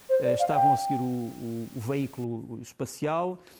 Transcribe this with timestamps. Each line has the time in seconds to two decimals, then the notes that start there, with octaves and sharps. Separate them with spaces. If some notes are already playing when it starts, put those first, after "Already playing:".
0.09 C5
0.24 D5
0.40 F5
0.54 G5